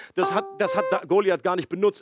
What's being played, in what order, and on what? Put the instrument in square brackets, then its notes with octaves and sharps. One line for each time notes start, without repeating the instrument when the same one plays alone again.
[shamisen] G4
[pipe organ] C5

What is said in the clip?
Das hat, das hat Goliath gar nicht benutzt.